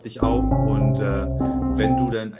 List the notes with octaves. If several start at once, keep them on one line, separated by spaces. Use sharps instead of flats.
G#1 C4
C3 C#4
C3
C2
C2 C4
C4
C2
C4